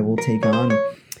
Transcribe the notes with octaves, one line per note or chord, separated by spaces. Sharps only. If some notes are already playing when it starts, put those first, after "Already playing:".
Already playing: A#2 F3
A#4
C#5
C5
C#5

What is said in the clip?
will take on.